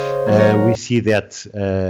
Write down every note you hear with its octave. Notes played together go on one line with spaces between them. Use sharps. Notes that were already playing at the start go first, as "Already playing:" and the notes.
Already playing: C#3 G#4 C5 D#5 F5
F#3 A#3
A#4 C#5